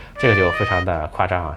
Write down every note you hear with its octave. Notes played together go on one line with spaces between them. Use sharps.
D5
D#5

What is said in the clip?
这个就非常的夸张啊。